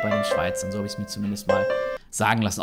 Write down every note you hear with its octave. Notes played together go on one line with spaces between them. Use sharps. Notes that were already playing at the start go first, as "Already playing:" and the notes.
Already playing: E5 F5
D5
C5
C5
D5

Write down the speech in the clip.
bei den Schweizern. So habe ich es mir zumindest mal sagen lassen.